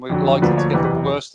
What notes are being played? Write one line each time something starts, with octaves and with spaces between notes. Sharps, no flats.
F2 D3 F#3
D2 D3 F3 A#3 D4 B4
C#5
F#1 E2 C3 E3 B4
B4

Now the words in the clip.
we're likely to get the worst